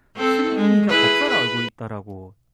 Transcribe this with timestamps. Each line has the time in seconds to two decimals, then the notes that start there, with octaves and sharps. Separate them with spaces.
0.16 C4 A4
0.54 G#3
0.89 E4 G#4 B4
1.30 B4